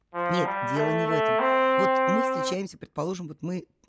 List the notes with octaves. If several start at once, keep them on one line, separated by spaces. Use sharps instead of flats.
F3
G3
A3
A3
C4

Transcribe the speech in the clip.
Нет, дело не в этом. Вот мы встречаемся, предположим, вот мы